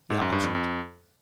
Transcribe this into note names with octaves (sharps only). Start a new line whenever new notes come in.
G#2
F#2
G2
F2
F2